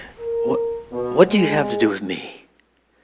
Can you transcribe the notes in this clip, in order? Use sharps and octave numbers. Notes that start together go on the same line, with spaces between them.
A#4
B2
G#3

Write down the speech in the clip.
what, what do you have to do with me?